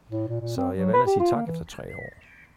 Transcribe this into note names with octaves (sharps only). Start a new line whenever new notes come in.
A2
A#2
A#2
C4
F#3
B4
G4
F4
A#3
E3